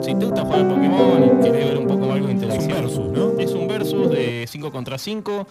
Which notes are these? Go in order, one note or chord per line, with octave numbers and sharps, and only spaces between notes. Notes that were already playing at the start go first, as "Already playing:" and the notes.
Already playing: C3 E3 C5
G3
C3
G3 F#4
G3 C#4
C3 B3
C#4
C4
C3 B3
B3
C3 A#3
C3
G3
G3
G3
C3
D#3
C3
G3 A#3
C3
C3
D#3
A#3
D#3 B3